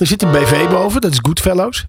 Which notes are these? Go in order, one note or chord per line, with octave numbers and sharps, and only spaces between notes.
F#4 A4 A#4 D5 F5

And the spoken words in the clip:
Er zit een BV boven, dat is Goodfellows.